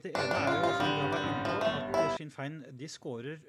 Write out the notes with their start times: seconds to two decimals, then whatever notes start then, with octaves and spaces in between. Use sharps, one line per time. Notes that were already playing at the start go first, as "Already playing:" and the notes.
0.15 G2 D4
0.31 D4
0.37 A1
0.47 F4
0.59 G3 F4
0.79 D3 G3
1.01 G2
1.12 G3
1.23 A1
1.45 G2 F3
1.61 A3
1.66 G1
1.88 G3
1.94 E4